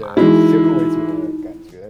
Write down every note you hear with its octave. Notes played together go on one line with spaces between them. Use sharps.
E3 G#3 D#4 E4 F#4